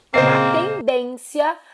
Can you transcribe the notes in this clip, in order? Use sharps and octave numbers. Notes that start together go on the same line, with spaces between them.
A#2 C#3 A#3 C4 C5 D#5 C7